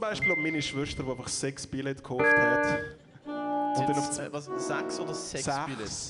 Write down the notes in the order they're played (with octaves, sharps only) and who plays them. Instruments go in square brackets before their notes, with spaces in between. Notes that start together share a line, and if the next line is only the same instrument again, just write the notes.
[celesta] C7
[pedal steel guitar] D4 [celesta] A#4 G#6
[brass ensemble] A#1 G#5 [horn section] D4
[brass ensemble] A#1 D#2 B2 [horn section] E4 F#4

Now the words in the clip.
Beispiel auch meine Schwester, die einfach sechs Billette gekauft hat. Und dann auf äh, was, sechs oder sechs, sechs, Billets?